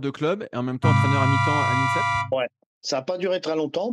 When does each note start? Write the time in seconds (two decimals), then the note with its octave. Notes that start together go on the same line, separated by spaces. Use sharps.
0.84 G#2 C3 F5 B5 D6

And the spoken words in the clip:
de club et en même temps entraîneur à mi-temps à l'INSEP? Ouais. Ça n'a pas duré très longtemps.